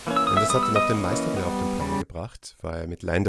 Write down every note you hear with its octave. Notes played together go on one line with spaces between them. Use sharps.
E3 A#3 C#4
E6
D#6
E5 E6
G3 B3 D#6
E6
D#5 D#6
E3 A#3 C#4
G3 B3
C#3 G3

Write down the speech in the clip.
Und das hat dann auch den Meister wieder auf den Plan gebracht, weil mit Land